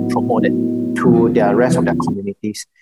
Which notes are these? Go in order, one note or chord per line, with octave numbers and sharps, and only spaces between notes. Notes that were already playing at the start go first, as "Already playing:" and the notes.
Already playing: A2 F#3 B3 D#4
A2 F#3 B3 D#4
E2 C#3 F3
E2 C#3 F3